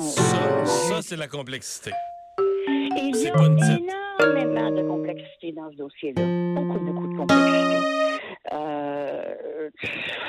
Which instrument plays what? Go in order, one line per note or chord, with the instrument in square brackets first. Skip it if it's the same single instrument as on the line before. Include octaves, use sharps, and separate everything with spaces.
[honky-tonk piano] A2 F3 A3 [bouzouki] C3 G3 F#4
[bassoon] C#3
[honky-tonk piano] F4 A5 A#5 [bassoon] B4
[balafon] F5
G4
C#4
F#5
A4
D#3
A3
[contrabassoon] D#3 [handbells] A#4 F6 [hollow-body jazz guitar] C#5 D5
[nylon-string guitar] F3
[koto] C#4 [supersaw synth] D#5